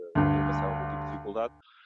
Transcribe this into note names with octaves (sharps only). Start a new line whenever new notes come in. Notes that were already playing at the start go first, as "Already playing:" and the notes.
D2 G2